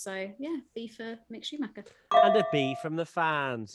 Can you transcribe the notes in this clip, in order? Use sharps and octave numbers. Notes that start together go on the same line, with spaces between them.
E5 F5 D6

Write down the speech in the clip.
So yeah, B for Mick Schumacher. And a B from the fans.